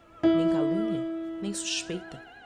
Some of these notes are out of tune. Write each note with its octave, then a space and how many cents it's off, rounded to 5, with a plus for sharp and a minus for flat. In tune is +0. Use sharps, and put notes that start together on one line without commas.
E4 -10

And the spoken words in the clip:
Nem calúnia, nem suspeita,